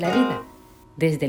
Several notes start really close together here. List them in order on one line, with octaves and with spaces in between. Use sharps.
G#3 F#4 A#4 C4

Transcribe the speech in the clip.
la vida, desde